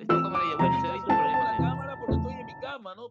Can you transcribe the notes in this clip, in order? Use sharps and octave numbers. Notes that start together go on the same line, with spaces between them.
E3 A3 C4 F4 E6
D6
E2 C3 F3 G#3 C4 A#5
E3 G#3 C4 A5
A5
F2 C3 E3
E2 C#3 F3 A3 C4